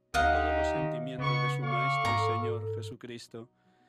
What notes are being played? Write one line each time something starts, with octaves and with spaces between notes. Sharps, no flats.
D2 D#4 G4 D#5 F5 F#5
D#3
C#3 B3 C#6
A4 D5 F5 C#6
G#2 A#5